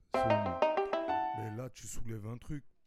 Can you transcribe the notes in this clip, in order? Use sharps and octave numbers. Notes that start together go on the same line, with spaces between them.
C4 E5 G5
D#4
C4
D#4
G4
E4
F#5 A5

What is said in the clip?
selon moi. Mais là, tu soulèves un truc